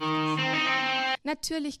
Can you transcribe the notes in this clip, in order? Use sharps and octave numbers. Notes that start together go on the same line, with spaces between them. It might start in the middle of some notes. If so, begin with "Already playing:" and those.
Already playing: D#3
C4
D#4
C4